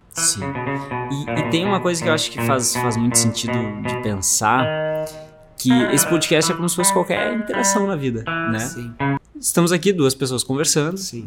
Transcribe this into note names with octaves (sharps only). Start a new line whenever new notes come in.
E3
C#3
B2
C#3
B2
A#2
B2
A#2
B2
A#2
A#2
B2
A#2
B2
B2
D#3
A#3
G#3
G3
E3
D#3
E3
G3
G#3
G3
E3
C#3